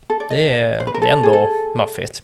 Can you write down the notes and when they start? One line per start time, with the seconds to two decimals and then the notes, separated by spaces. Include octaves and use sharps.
0.10 A4
0.20 D5
0.30 D#5
0.80 C5
0.87 B4
0.94 A#4
1.02 A4
1.23 G#4
1.33 A4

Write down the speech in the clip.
det är, det är ändå maffigt.